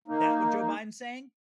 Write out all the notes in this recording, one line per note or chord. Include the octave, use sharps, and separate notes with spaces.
A#3 D#4